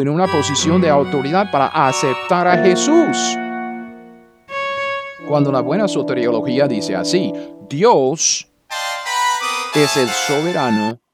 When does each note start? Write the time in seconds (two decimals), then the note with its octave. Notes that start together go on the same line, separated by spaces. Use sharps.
0.24 G2 G4 B5 G#6
0.56 F#2 B2 F#3
1.02 F#5
1.41 G#5
1.82 F#4 D5 A#5 C#6 E6
2.50 F3 A#3 F#4 E5 F#5 A6
4.50 C#5
5.21 E3 D4
8.71 D5 D#5 F5 G5 A5 C6
9.04 B4 F#5 G5 A#5 B5
9.41 B3 C4 A#4 B4 D6 D#6
9.73 G#4 A4 C#5 E5 G#5 A5
10.07 E4 A4 C5 F5 F#5 A5
10.47 A5